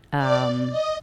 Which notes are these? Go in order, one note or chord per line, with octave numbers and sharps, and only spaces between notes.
D5
D#5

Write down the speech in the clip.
Um,